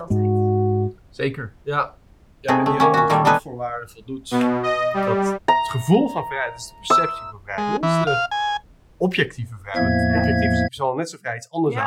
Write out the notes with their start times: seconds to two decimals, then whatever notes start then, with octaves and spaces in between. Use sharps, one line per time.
0.10 G#2 G#3 F#4
2.48 C3 A3 B3 D#4 G#4
2.66 A3
2.80 D#3 A#3 C#4
2.94 C#4 F#4
3.10 A#2 D#3 G3 A3 A#3 A4
3.25 B3 D4 D#4 A4 B4 G#5
4.31 B2
4.63 D#5
4.94 G3
5.48 A#5
6.90 E6
7.58 G#3
7.83 E3
8.07 F5
8.31 G#5
9.76 E2 A2 F3 A#3 E5 G#6